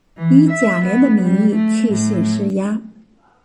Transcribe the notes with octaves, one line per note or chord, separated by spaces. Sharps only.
E3
E5
B3
G3
A3
A2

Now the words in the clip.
以贾琏的名义去信施压。